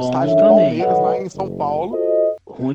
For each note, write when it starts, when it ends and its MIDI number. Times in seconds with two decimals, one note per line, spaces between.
0.23 0.65 42
0.23 0.65 62
0.23 0.65 69
0.23 0.65 73
0.23 0.65 76
0.80 1.14 54
0.80 1.14 69
0.80 1.14 71
0.80 1.14 73
0.80 1.14 75
0.80 1.14 78
1.35 1.82 30
1.92 2.28 65
1.92 2.28 66
1.92 2.28 69
1.92 2.28 72
1.92 2.28 75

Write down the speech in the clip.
estádio do também. Palmeiras, lá em São Paulo. Ruim